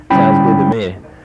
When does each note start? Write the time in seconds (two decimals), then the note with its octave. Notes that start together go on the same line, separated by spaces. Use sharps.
0.10 D3 G3 C#4 E4 G5 B5